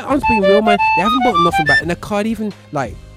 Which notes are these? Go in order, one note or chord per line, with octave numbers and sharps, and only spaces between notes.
A5
D5
F5
A5
D#6
F#5
D6
G5
A6